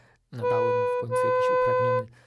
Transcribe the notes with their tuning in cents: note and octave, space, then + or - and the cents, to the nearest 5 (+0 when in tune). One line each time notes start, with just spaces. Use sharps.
B4 +0
B4 +45